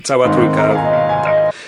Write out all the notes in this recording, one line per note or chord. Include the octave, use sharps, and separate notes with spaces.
G#2 D#3 G#3 C4 F5
A#5
F5
G#5
D#5
F5
G#5
D#5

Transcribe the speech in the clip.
Cała trójka, tak.